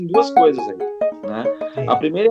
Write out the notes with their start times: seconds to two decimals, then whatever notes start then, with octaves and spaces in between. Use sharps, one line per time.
0.14 C#4 G#5
0.36 F#5
0.47 F#4
0.58 G#5
0.80 G#4 F#5
1.01 D#5
1.12 D#4
1.23 C#5
1.44 D#4 C#5
1.61 D#5
1.76 G#4 E5
1.93 F#5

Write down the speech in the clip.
em duas coisas aí. Né? É. A primeira